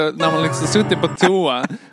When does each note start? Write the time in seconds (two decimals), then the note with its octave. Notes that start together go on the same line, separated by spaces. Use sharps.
0.20 F3 C#5
0.42 C3
0.64 G#1
0.85 D3